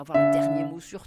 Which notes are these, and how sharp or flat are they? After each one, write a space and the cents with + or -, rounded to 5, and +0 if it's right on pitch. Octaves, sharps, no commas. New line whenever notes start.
D3 -40 E5 +0